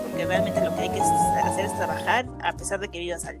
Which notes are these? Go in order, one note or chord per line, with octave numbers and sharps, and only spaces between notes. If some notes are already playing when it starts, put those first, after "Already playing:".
Already playing: G#3 B3 D#5
E3 C#5
F#2 E5
F#2 E5
A3 F#5
E3 G#5
F#2 G#5
F#2 A5